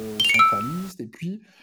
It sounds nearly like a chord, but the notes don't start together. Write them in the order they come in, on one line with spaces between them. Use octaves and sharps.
G7 F7 C#7 D7 E6